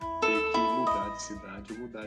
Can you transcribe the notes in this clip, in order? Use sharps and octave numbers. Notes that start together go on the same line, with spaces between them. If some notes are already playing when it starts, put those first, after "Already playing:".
Already playing: E4
A4
E4
D#5